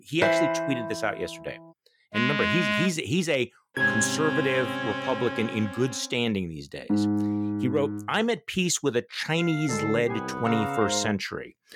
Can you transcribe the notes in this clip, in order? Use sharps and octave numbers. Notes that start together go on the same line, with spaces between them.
E3 B4 C5
G#3
G#2 C3 C4 C#4 G#6
G#2
F5 C7
D2 D3 D#3 G#3 A4
C2 B3 G4 G#5
C#3 F5 A#5 C#6 E6
G#2 A#4 C5 A#5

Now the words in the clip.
He actually tweeted this out yesterday. And remember, he's he's he's a conservative Republican in good standing these days. He wrote, I'm at peace with a Chinese led 21st century.